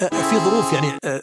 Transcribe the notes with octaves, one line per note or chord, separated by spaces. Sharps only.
C#3 C4 E4 G#4 A4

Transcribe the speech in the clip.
في ظروف يعني